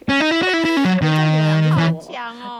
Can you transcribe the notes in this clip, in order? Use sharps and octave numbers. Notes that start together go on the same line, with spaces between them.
C#4
D#4
E4
F#4
E4
E4
C#4
F#3
D#3
E3